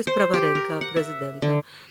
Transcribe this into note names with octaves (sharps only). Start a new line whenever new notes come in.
C5
G4
A#4
F#5
E5
D3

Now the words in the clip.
jest prawa ręka prezydenta.